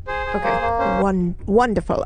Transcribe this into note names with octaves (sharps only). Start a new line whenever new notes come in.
G#4 C5
G#4
A#3 C5
A#3
C#4 C5